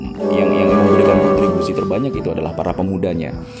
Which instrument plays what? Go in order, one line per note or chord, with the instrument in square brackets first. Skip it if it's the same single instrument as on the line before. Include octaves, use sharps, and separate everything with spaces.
[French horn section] E2 C#5 [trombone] G2 [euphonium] G#3 [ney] G4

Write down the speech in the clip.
yang yang memberikan kontribusi terbanyak itu adalah para pemudanya.